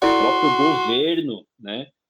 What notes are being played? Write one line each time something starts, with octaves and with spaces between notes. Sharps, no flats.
E4 F#4 A4 D5 C6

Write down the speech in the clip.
próprio governo, né,